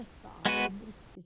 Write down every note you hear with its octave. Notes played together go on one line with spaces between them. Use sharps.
G#3 B3 F#4 B4